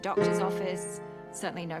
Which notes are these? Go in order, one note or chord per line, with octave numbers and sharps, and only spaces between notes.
F3 G#3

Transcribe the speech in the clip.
doctor's office. Certainly, no